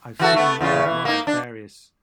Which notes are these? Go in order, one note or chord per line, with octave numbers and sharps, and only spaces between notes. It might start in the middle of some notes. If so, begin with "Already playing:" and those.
E3 F#4 A4
A3 B3
E2 C#3 F4
E3
A#3 D#4
D4